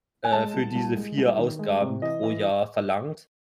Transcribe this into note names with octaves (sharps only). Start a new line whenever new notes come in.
G#5
G#3 A5
C2
C2
G#3
C2
D#3
G#3
C3
E3 D#5
E3